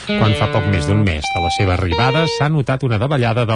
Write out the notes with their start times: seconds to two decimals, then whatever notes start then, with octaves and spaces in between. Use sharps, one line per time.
0.09 G#3
0.25 D3
1.24 G5
1.92 A#4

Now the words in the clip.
quan fa poc més d'un mes de la seva arribada s'ha notat una davallada de